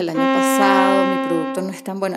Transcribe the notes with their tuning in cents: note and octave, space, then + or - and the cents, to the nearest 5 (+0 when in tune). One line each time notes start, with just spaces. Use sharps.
C4 +35